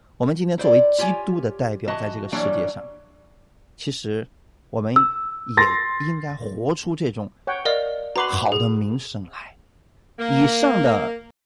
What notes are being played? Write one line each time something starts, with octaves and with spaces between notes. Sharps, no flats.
E4 C5 D5
F4 G4 C#5 G#5
E3 F#4 D#5 A5
E3 F#3 G3 A#3 D4 C#5
E6
C6 A6 A#6
C#5 F#5 G5
A#4 D5 D#5 F5
F#4 B4 A#5 C6 D6 F#7
G#4
A#3